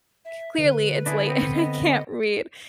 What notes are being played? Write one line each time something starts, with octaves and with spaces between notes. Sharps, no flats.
E5
D3 B4
D4 E4 G#4
B3 C4
D#5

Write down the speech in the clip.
clearly it's late and I can't read.